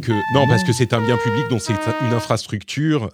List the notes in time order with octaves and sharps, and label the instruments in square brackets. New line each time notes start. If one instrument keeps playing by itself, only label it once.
[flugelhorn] A5
A#4
D#4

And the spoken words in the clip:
que non, parce que c'est un bien public, donc c'est une infrastructure